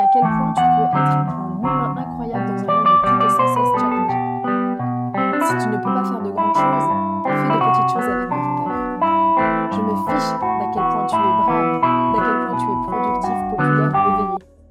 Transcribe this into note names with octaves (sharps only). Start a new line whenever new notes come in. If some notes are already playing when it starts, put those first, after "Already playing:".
Already playing: G5
E3 A3
E2 F#5
D3 F#3 C4
E2
D3 F#3 C4
E2
B2 G3
E2 D5
D5
B2 G3 D5
D5
B2 C5
B4
G3 B3 A4
A4
B2 G4
G3 B3
B2
G3 C4
D4
E4
B2 F#4
G3 C4
G2
E4
D3 G3 C4 E4
E4
G2
D3 G3 C4
E4
C3 F#4
F#3 B3
C3 D4
F#3 B3
G2 E4
E3 A3 C4
G2
E3 A3 C4
A2 F#4
E3 B3 F#4
A2 E4
E3 B3
B2 E4
F#3 B3
B2
F#3 B3
G2 F#4
D3 F#3 B3
G2 G4